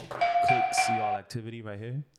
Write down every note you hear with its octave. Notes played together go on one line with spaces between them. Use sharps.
F5
F#5
F#5